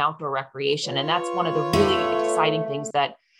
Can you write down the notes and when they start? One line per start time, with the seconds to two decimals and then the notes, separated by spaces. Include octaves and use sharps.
0.86 F4 B4 C#5
1.73 A3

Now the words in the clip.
outdoor recreation. And that's one of the really exciting things that